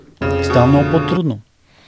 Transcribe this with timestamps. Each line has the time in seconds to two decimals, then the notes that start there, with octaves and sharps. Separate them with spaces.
0.21 F1 F2 C#3 F3
0.50 B2
0.77 D3 F3 A3